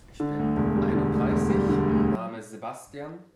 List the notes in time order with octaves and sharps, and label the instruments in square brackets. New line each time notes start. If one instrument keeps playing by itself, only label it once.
[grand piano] D3
D2
E1
G3
D3
D2
E1
G3
D3
D2